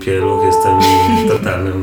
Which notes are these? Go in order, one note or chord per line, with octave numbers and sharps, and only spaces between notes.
A4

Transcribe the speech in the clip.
pieluch jestem totalnym